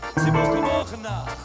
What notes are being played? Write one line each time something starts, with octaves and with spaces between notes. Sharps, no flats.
D#3 E3 G6
E4 A4 C5 D5
D4 E4
D#4 E4 C#5 A5